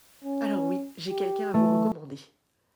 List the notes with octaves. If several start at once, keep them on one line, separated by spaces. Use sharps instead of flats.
C#4
G4
E3 A3